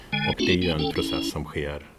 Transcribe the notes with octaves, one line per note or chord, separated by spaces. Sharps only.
D3 G#3 G#5
A3 C4 D4 F4 F#4
B3 G5 G#5
C#4 A4 G5
C#4 E4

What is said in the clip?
Och det är ju en process som sker